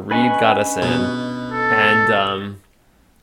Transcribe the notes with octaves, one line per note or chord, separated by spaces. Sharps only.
C#4 D4 B4 D#5 G#5 C#6
B2
A4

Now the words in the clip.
Reed got us in, and um,